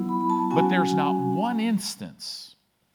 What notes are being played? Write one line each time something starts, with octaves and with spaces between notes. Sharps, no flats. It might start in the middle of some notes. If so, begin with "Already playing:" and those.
Already playing: F#3 B3 E4
B5
B5
A5
F#3 C#4 F#4 G#5